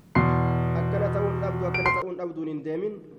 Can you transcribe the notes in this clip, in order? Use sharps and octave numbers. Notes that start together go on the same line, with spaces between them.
E2 B2 C6 C7
D7
C6 C7